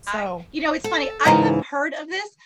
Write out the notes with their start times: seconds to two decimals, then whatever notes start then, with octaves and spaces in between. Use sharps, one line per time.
0.84 A4
1.25 G#2 C#3 E3 A#4 D#5 A#5